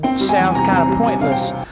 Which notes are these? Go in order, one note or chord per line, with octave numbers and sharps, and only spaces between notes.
C4 G5
G3
G#5
E2
C3 A#5
C4
G3
C3 G#5
C4 F5
G5
C3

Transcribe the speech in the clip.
sounds kind of pointless.